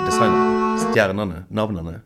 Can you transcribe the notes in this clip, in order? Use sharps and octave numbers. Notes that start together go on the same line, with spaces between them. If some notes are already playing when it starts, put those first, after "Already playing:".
Already playing: F#4
A3
F#4
A3
A#3